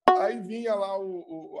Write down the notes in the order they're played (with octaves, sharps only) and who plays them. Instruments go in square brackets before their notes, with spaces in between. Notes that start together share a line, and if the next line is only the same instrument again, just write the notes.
[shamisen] F#4